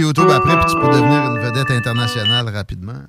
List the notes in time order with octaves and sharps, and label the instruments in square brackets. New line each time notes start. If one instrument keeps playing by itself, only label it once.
[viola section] F#3 F#4 [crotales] D6
[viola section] E3 E4 [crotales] E7
[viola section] D3 D4 [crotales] D6
[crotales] E7
A6
A6
[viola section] B3 [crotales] F#7
[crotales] F#7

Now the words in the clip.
YouTube après, puis tu peux devenir une vedette internationale rapidement.